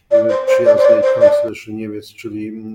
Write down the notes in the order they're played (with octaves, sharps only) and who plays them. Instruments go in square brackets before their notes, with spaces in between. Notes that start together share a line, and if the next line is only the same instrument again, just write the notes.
[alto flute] D5
C5
C5
D5
C5
D5
C5
D5